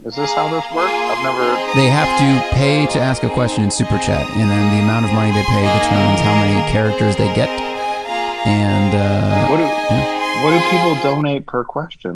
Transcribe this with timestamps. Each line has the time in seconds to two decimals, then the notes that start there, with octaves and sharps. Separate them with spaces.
0.14 A#3 G#4 F5 A#5
0.75 A#3 F4 G#4 G#5 C6
1.05 G#5 C6
1.36 C4 D#4 G#4
1.67 A#5 D#6
1.97 C4 F4 G#4 G#5 C6
2.27 D#5 G#5
2.58 A#3 F4 G#4 C5 F5
2.88 A#4 D#5
3.19 C4 D#4 G#4
3.80 C4 D#4 G#4 D#5 G#5
4.10 A#5 D#6
4.41 A#3 D#4 G#4 A#5 D#6
5.02 C4 G#4
5.32 G#5 C6
5.62 A#3 D#4 G#4 D#5 G#5
5.93 A#4 D#5
6.24 A#3 G#4
6.54 A#4
6.84 C4 G#4 C5
7.15 A#4 D#5
7.46 C4 G#4
7.76 D#5 G#5
8.06 A#3 F4 G#4 F5 A#5
8.37 F5 A#5
8.67 C4 G#4 F5 A#5
8.98 D#5 G#5
9.28 A#3 D#4 G#4 D#5 G#5
9.59 D#5 G#5
9.89 C4 D#4 G#4
10.20 G#5 C6
10.50 C4 F4 G#4